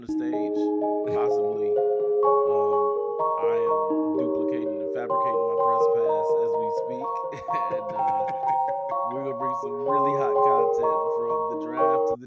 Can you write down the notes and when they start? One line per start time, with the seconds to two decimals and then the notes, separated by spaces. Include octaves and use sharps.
0.09 D#4
0.33 G#4 D#5 G#5
0.56 D#4
0.80 G#4 D#5 G#5
1.04 G#4
1.27 C5 F5
1.52 G#4
1.76 C5 F5
2.00 G#4
2.23 C#5 G#5 C#6
2.47 G#4
2.71 C#5 G#5 C#6
2.96 A#4
3.19 D#5 A#5 C#6
3.43 A#4
3.67 D#5 A#5 C#6
3.90 D#4
4.15 G4 C#5
4.39 D#4
4.62 G4 C#5
4.86 A#4
5.10 C#5 G5 C6
5.34 A#4
5.58 C#5 G5 C6
5.81 A#4
6.06 D#5 A#5
6.30 A#4
6.53 D#5 A#5
6.77 C5
7.01 F5 A#5 C#6
7.24 C5
7.48 F5 A#5 C#6
7.73 C5
7.96 G5 A#5
8.20 C5
8.43 G5 A#5
8.68 C#5
8.91 F5 A#5 C#6
9.15 C#5
9.40 F5 A#5 C#6
9.63 G#4
9.86 C#5 G5 C6
10.10 G#4
10.35 C#5 G5 C6
10.58 A#4
10.82 D#5 A#5 C#6
11.06 A#4
11.30 D#5 A#5 C#6
11.54 D#4
11.77 A#4 C#5 G5 C#6